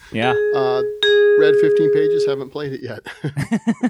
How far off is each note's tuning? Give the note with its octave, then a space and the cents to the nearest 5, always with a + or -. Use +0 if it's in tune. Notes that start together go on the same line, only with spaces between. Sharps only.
G#4 +15
G#4 -10